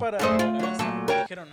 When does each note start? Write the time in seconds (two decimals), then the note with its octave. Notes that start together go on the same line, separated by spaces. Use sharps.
0.19 F#2 A3 G#4 C5 D#5
0.39 F4
0.59 F#3 C#5
0.79 A#2 F#3 A4
1.08 F#4 A#4 C#5 G5